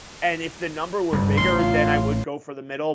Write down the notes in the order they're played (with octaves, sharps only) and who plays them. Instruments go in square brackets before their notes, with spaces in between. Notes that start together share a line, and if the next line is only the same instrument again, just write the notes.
[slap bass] F#1 G2 G3
[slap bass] A1 [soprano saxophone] C6
[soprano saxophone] F4